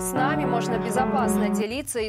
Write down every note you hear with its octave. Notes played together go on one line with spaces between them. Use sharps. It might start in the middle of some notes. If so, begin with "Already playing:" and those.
Already playing: F#3
D3 G#3
F#3
F#3
A3
F#3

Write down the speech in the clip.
с нами можно безопасно делиться